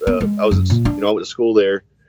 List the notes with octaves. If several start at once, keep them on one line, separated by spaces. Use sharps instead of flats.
B3
G#3
F#2
A#2
D4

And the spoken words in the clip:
Uh, i was at, you know i went to school there